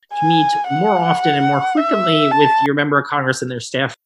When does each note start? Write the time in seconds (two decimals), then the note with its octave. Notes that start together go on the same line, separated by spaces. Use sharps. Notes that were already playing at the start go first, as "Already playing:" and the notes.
0.15 G#5
0.68 F#5
1.77 E5
2.31 A5